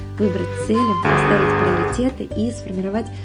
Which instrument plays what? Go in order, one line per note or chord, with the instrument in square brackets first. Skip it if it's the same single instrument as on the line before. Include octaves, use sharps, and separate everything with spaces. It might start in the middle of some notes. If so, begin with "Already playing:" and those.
[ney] B4
C6
[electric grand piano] G1 D2 [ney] G#4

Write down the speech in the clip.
выбрать цели, расставить приоритеты и сформировать